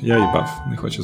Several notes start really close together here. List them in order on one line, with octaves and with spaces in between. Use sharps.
G5 F#6 C6 A5 F#5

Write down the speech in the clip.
я їбав, не хочу